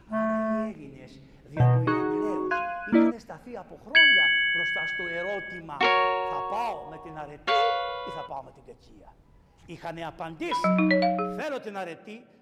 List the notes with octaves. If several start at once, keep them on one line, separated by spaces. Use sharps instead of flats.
A3
B2 D#3
D#4 F#4 G#4 A#5 C#6
F5 C6 F#6 G#6 D#7
A#3 D4 E4 D5 D#5
G#6 C#7 F#7
F#4 A#4 C#5
B4 C#5 F5
B5
F#3
D#4
C#5
F5
G#4